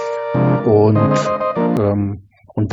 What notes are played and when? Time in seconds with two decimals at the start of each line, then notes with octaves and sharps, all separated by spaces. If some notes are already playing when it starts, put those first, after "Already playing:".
Already playing: A#4 D5
0.34 C3 F3 G#3 D4
0.95 D3 G#3 C4 C5 D#5
1.11 C5 D#5
1.25 C5 D#5
1.40 C5 D#5
1.55 F3 A#3 D4 A#4 D5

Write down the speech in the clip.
Und und